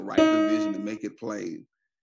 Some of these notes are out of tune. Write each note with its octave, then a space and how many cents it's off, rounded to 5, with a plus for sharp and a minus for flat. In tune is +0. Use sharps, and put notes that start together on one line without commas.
D#4 +25